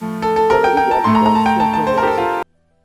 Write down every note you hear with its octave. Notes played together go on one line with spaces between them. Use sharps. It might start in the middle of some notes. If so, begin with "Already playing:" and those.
Already playing: A2 F3 A3
A4
A4
A#4
G5
G5
A5
A2 A3 C6
A#5
A#5
A5
G5
A5
A5
C5
A#4
G4
A4
F4